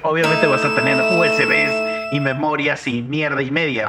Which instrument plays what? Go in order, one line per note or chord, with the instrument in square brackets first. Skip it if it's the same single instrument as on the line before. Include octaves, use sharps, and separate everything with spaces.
[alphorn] A3 [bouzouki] D#4 E4 [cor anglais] E5 [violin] E7